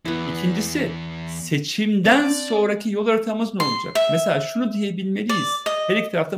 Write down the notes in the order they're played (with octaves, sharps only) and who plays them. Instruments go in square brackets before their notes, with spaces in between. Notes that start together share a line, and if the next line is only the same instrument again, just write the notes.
[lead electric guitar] E2 [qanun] B3 E4
[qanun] C4 A5 [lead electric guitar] D5
[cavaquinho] C6
E5
D5
D#5